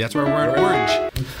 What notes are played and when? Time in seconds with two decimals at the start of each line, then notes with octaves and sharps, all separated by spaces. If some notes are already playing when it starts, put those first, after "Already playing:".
0.15 D4
0.26 E4
0.57 F#4
0.73 G#4
0.88 E5